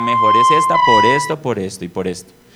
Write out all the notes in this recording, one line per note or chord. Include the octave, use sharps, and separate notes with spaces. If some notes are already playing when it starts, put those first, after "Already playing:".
Already playing: C6
B5